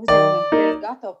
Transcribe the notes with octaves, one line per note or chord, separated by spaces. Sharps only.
D#3 D5
A#3 D#4